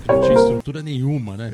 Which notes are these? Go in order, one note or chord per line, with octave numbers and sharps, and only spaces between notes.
C2 C#5
C5
A#2
A#4